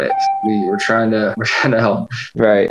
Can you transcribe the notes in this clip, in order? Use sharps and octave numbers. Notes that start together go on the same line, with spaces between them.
G5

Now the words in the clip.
it we, we're trying to we're trying to help Right.